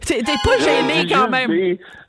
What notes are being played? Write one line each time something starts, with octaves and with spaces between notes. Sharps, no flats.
G#5 C6 F#6
E4 G4 A#4 G#5 D#6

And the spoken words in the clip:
T'es pas gêné quand même.